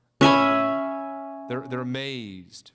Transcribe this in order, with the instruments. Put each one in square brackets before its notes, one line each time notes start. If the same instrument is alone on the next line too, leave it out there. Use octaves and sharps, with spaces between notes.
[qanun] C#4 E5 G#5 B5